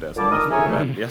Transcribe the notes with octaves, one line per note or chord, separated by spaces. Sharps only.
A#2 D3 G3 D5 A5 D6
D#3 A#4 D#6
G#4 A#4 C#5 E5 G#5
A3